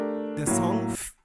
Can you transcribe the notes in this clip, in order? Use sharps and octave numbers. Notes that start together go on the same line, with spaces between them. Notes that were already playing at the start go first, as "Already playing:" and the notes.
Already playing: A3 D4 G4 A#4
A2 F#3 A#3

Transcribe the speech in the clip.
der Song